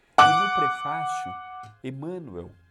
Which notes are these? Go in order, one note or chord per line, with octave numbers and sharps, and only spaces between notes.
F#5 D6 F#6 F#7